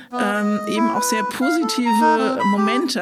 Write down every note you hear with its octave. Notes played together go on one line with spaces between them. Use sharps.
B3
D#5
E4
B4
F5
A4
A#5
D#4
C4
B5
G4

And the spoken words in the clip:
ähm, eben auch sehr positive Momente.